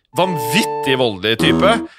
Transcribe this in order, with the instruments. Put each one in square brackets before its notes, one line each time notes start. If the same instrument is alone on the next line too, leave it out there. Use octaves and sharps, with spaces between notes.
[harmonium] D3 A5
[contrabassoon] E2 [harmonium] D#4 C#5